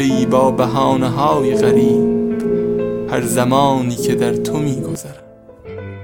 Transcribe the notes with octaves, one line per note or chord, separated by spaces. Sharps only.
A#2 F3 A3
A2 E3
G#3
A3
A2 F3 G#3 A#3
A#2 F3 G#3
A#2 F3 A3
A#2 F3 G#3
A2 E3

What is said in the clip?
ای با بهانه های غریب هر زمانی که در تو می گذرم